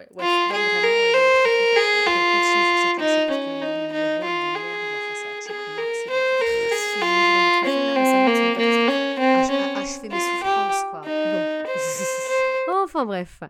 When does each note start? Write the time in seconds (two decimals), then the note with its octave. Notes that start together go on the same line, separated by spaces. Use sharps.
0.21 F4
0.52 G#4
0.83 A#4
1.14 C5
1.45 A#4
1.76 G#4
2.07 F4
2.99 D#4
3.31 C#4
3.62 D#4
3.92 D#4
4.24 F4
4.55 G#4
5.47 G#4
5.78 A#4
6.10 C5
6.41 A#4
6.72 G#4
7.02 F4
7.65 C#4
7.96 C4
8.27 A#3
8.58 A#3
8.88 C#4
9.19 C4
9.51 C#4
10.12 F4
10.44 G4
11.05 D#4
11.66 C5
11.97 C5
12.29 C5